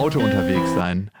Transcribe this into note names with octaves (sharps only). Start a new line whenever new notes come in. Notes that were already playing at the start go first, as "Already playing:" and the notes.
C4
E3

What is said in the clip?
Auto unterwegs sein.